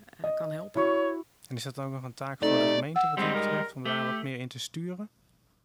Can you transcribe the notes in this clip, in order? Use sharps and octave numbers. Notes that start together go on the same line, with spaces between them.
D#5
E4 F#4 C#5 C#6
C3 A3 D#4 D5
F#5 E6
G3 G#3 C4 D#4
A#4
A3 G4